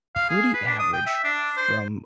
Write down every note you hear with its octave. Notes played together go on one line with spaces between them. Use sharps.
F5
G#4
B4
D4
D#6
G5
E5
D4
C5